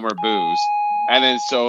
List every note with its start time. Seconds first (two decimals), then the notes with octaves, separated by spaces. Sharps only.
0.18 G#5